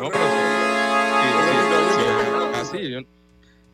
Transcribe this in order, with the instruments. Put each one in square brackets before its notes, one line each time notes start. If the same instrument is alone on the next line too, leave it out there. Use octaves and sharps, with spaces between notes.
[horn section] A3 C#4 F4 G#4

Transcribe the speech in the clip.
No, pero sí. fue. sí, Repito, yo sí, quiero que ah, lo repita. sí, yo,